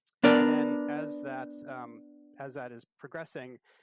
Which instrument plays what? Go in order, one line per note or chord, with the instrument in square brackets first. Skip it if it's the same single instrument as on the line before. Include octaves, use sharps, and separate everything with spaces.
[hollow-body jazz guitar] B3 D4 A#4 D5